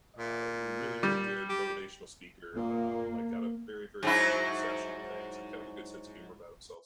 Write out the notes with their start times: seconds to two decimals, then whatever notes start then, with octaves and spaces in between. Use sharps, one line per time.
0.18 A#2
1.03 G3
1.49 G4
2.56 A#2 A#3
4.03 G#2 F#3 E4